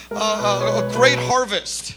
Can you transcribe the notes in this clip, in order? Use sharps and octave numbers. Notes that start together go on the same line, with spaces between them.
G#3 A#4
B2 B4
C#5
G#3 B4
B2 B4